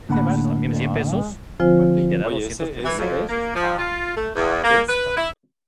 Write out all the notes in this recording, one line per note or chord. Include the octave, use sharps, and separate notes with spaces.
A2 D3 A#3 F#5 B5
D3 F3 C4 F4 C5 G#5
E3
F2
A#3
F3
F4
A3
E2
A#3
B4
E4